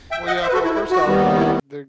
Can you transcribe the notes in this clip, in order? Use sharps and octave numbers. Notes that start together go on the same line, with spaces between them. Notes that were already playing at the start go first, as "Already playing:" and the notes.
E5 G5
D#5 F#5
C5 E5
B4
F#4 A4
E4
E4
F#4
D#2 D#3 G3 B3
E4